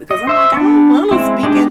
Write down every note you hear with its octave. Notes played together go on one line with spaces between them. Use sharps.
D#5
C5 E5 E6
B3 D4
G#3 C4 E4
G#3 D4 D#4 G4